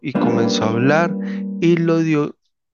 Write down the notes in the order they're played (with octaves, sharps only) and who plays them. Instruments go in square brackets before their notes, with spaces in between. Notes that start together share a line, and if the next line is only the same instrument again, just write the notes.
[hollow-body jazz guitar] G3 A#3 C#4 D4 F4 B4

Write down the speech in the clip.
y comenzó a hablar, y lo dio,